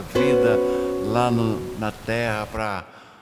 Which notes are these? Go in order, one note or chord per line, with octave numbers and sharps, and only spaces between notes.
B3 C#4 F#4 B4 C5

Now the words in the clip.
vida lá no, na terra para